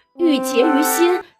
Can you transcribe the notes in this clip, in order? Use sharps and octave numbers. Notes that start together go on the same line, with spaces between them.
C4
G4 A4 F#5